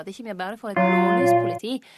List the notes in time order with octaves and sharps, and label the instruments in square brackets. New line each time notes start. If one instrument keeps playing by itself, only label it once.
[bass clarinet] F#3 [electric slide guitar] F4
[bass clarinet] A#2